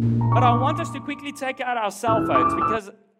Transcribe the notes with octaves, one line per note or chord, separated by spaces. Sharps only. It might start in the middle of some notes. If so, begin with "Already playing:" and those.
Already playing: A#1 A#2 A3 D4
A#5
C#6
D6
C#2 C#3 E3 E6
D6
E6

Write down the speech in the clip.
But I want us to quickly take out our cell phones because